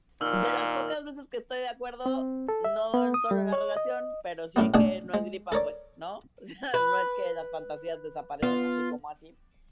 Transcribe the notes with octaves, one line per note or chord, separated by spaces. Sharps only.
A#2 D#3 E6 F6
C4
A4
E5
B3
D#6
G3
C#5
D#5
F#2 A2 A3 B3
G#2 B2 D3 A3 D4 G#4
G#3
A4 A#4 C#5 D5
B4
B3 F4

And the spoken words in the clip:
de las pocas veces que estoy de acuerdo, no solo en la relación, pero sí en que no es gripa, pues, ¿no? O sea, no es que las fantasías desaparecen así como así.